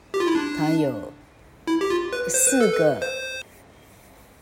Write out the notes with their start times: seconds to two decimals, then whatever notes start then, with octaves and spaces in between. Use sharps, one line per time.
0.14 G4
0.20 F4
0.27 E4
0.35 D4
1.67 E4
1.81 G4
1.90 F4
2.13 B4
2.34 C5
2.47 B4
2.60 A4
2.73 B4
3.02 C5